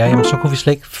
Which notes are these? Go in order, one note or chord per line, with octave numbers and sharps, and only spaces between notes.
F#3
B3
A4
F4